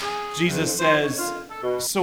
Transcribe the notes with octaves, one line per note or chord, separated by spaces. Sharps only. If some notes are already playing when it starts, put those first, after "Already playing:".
G#4
E2
F2
C5
C#5
F4
A4
B2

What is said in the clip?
Jesus says, So,